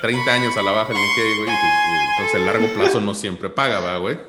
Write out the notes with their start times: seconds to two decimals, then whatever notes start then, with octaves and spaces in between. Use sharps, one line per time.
0.13 B5 C#6
0.91 C6 C#6
1.46 G#5 C6
2.20 A4